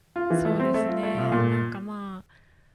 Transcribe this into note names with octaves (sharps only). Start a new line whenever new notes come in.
F4
E3
A3
C4
A3
F4
A3
F4
A#2